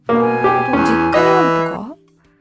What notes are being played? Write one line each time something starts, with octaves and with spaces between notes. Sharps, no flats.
B2 A#3
G#5
G4 G5
E2 C#4
E3 D#5